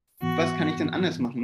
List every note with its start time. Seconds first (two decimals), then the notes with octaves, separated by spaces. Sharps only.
0.22 G#2 E3 B3 F#4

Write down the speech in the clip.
was kann ich denn anders machen?